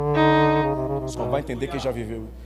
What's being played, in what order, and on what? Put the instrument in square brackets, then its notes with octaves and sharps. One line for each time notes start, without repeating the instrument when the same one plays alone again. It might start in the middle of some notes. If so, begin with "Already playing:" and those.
Already playing: [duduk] D3
[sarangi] D#4
[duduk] C#3
C3
C#3
C3
B2